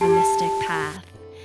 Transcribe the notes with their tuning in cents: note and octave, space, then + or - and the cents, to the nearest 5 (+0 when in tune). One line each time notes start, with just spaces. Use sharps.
G4 +5 A5 +0